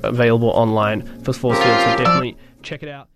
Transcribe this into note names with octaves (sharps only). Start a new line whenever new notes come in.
F3 C4 C#4 G4 A#4
F4
F3 D5 E6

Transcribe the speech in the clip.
available online for Forcefield, so definitely check it out.